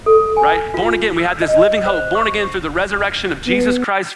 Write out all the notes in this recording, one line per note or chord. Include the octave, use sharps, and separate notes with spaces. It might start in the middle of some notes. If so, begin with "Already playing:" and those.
A4
G#5
F4
E6
D#5
C5
C#6
B3